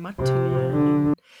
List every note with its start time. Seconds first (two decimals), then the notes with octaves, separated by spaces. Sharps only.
0.19 C3
0.71 D3